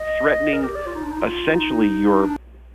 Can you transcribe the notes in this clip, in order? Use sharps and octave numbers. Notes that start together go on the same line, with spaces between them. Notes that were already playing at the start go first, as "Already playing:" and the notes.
Already playing: D#5
A#4
G4
D5
F4
D#4
D4
D#4
F4
D#4
D4